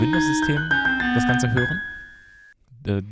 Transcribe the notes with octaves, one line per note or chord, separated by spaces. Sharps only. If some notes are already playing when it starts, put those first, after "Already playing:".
Already playing: D#4
G#6
G6
F#6
C#4 G6
C4 G6
B3 A6
G6
G#6